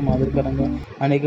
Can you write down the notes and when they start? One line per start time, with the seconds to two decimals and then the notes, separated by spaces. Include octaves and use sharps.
0.09 C#2 G#3 B3
0.12 C#3
0.21 A3 C#4
0.34 B3 D4
0.60 B3 D4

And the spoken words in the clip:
మాదిరికరంగా అనేక